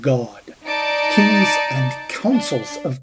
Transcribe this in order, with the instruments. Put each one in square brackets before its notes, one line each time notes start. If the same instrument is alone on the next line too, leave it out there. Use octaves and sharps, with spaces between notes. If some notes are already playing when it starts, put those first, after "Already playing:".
[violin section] D#4 D5 A5 D7
D4